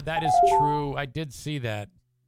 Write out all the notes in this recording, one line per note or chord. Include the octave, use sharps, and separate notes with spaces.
G#5
F#5
F5
G4
A5